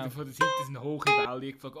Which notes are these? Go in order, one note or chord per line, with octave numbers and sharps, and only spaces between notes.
C5
G#4